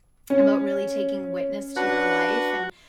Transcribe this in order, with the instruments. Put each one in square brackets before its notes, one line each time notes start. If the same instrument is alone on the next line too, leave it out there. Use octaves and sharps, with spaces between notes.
[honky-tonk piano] C#4
[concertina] D4 B4 F#5 [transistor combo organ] F#4